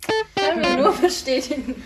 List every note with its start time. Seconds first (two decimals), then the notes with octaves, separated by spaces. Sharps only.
0.10 A4
0.37 G4
0.64 F4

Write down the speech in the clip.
Können wir nur bestätigen.